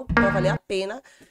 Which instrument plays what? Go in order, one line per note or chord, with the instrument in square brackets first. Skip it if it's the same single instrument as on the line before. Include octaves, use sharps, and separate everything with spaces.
[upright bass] E3
[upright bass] D#3 [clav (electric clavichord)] A#3